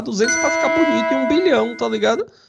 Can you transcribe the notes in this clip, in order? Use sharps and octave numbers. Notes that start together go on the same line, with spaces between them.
E4 F#6 C7